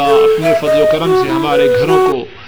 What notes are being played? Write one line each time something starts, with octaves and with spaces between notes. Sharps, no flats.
A4
E5
D#5
F#4
E4
B4
F#4